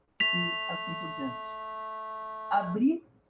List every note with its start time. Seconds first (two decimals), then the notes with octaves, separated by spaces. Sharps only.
0.20 A3 B6 F7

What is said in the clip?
e assim por diante. Abrir